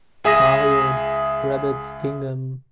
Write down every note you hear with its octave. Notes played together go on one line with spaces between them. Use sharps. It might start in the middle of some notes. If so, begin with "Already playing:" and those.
C#2 G#4 E5 D#6 A#6